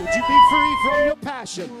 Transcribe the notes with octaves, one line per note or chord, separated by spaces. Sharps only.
E5
B5
C6
D5